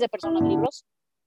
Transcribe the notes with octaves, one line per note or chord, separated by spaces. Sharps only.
E4
D3